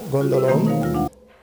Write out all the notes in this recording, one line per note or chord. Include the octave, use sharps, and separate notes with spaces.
G3 F4 F#4
B4 E6
B2 D#3 E3 A3 A#3 C4
D#4 G#4 A#4 B4 C#5 F5
D#2 G3 G#3 F4 E6 A#6
G#3 D4 F5 F#5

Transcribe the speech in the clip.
gondolom